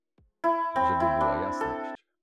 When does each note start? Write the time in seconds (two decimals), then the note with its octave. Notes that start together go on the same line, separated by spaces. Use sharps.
0.44 E4
0.76 C4
1.00 E4
1.21 D4
1.61 A4